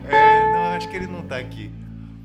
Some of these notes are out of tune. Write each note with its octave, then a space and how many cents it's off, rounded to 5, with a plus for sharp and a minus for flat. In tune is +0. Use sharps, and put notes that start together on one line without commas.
A4 -20